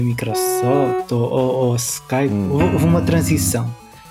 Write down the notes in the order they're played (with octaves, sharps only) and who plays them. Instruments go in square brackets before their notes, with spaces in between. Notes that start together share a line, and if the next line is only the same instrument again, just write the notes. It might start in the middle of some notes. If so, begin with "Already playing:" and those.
[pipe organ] F#4
[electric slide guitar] E2 G2 C4 D#4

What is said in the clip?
Microsoft ou, ou, ou Skype. Hum. Houve, uma transição.